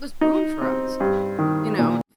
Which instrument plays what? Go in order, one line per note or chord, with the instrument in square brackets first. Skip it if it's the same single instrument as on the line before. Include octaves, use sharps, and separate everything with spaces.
[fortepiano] D#4
C4
G2
D#3
A#2